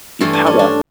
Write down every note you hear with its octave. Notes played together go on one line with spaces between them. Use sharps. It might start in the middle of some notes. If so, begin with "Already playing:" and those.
G2 E3 A3 F4
D4
C#4
D4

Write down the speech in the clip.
يصحبها